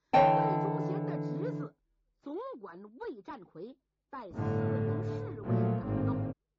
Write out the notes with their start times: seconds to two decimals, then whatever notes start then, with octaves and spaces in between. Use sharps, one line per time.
0.13 D3 E3 C#5 D#5 G5 A5
4.33 G1 A2 D3
5.43 A#2 F3 F#3 A3
5.84 G#1 A2 A#3 C4